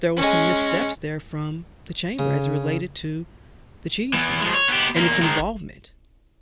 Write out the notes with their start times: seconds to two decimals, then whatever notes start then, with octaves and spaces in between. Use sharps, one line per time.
0.17 G#3 C#4
2.19 C#3
4.14 E3 B3
4.41 F3 G#3
4.54 C#5
4.68 B3 G4
4.97 E2 A#3
5.22 D#3 G#3